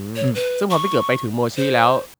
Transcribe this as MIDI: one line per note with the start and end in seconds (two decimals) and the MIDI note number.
0.16 0.29 73
0.35 0.60 71
0.70 1.23 85
1.57 2.02 72